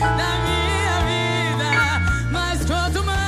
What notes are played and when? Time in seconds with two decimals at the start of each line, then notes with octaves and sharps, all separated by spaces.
0.01 E4 A4 E5 G#5 F#6
1.73 F6 G#6 C#7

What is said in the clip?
na